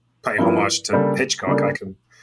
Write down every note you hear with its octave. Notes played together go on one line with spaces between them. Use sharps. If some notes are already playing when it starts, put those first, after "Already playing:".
G2 F3 C#4 E4 A#4
C#3 G3 A#3 D4 A4
C#3 G3 A#3 D4 A4